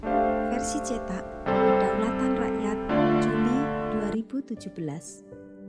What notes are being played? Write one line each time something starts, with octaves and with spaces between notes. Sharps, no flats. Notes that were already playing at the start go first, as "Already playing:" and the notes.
A3 D4 G4 C5 F5
C3 G3 C4 A4 C5
D3 A3 F4 D5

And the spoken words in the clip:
Versi cetak Kedaulatan Rakyat Juli 2017.